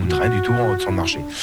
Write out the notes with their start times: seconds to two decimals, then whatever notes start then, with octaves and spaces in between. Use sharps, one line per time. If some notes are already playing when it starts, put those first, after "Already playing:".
0.07 F#4
0.79 F#4
0.90 E4
1.11 D4